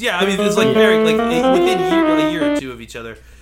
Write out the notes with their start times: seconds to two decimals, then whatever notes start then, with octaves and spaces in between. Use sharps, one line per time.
0.21 G3
0.39 G#3
0.57 A3
0.75 A3
1.18 A#3
1.31 B3
1.43 C4
1.55 F4
1.66 F#4
1.79 F#4
1.91 E4
2.03 D#4
2.41 D4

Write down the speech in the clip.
Yeah, I mean, it's like Yeah. very like within year, a year or two of each other,